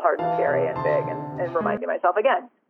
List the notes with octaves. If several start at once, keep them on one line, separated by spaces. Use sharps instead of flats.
E3 F5 A5
C3
D3 A5 C6
D3
C3
G#3